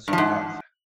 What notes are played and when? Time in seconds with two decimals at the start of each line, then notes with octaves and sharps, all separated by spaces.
0.08 G2
0.13 F3
0.18 G#2